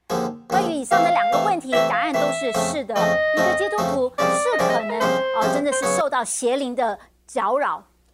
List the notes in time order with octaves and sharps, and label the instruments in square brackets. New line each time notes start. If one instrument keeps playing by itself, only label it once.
[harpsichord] D#2 D3 F3 G#3
D#2 D3 F3 G#3
[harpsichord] C3 E3 A3 [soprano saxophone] F5
[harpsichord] C3 E3 A3
[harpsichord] C3 E3 A3 [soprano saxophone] E5
[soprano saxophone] F5
[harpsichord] C3 E3 A3 [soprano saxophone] E5
[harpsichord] F2 C#3 F3 A3
[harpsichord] F2 C#3 F3 A3 [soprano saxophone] D#5
[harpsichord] F2 C#3 F3 A3
F2 C#3 F3 A3
[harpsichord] C2 C3 F3 G#3 C#4 [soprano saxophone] D5
[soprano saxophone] D#5
[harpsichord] C2 C3 F3 G#3 C#4 [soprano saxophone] D5
[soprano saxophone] D#5
E5
A#4
[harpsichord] C2 C3 F3 G#3 C#4 [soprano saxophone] C5
[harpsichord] C2 C3 F3 G#3 C#4
[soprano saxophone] C5
[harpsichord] C#3 F#3 B3 [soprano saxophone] C#5